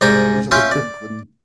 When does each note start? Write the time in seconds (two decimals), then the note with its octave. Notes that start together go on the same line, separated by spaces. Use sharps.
0.01 C2 G#2 D5 G5 G#5 A#5
0.51 C#4 F4 E5 F5 G5 C6
0.71 D5